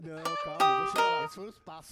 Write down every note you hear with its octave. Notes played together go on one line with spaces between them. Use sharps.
D5
G4 D#6
A#4 D#5